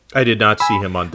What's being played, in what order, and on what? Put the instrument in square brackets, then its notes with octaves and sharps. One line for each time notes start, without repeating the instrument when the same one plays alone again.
[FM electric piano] G#5 E6 [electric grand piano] B5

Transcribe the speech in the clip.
I did not see him on.